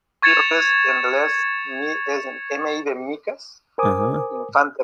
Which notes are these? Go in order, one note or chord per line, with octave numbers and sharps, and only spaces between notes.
C#6 G#6 A6 C#7 E7 F7
A#4 C5 G#5 D6 D#6